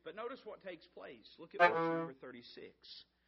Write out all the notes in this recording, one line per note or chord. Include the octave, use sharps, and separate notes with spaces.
F3
A2
E3